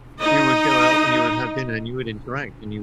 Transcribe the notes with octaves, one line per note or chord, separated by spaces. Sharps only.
D#4 D#5